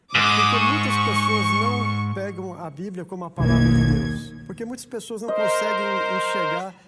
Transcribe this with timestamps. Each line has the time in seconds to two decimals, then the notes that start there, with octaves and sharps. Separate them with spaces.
0.15 G#2 D6 D#6
0.61 C#6
3.39 A#1 D#2 B2 D#3 G#6
5.28 A#4 C5 D#5